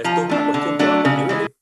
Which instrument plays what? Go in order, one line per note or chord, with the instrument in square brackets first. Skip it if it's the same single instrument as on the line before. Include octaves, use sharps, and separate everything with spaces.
[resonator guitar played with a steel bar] F3 A#5
A3 D4
D3
F#3 A3 D4
C#3
E3 G#3